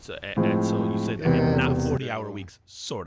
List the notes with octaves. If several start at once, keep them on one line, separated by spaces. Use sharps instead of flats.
A2 F3 G#3 C4
E1 E2 C3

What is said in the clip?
So and, and so you say that Yeah, and not but forty hour weeks, sort